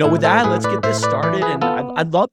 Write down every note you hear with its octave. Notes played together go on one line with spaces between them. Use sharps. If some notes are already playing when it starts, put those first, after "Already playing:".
A2 E4
A4 C5
A2 G#4 B4
B4 D5
A2 C5 E5
B4 D5
E3 B4 D5
G#4 B4
B3 F4 A4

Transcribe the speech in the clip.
know, with that, let's get this started. And I'd, I'd love